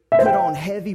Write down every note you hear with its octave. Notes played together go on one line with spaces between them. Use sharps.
E5
C5
G5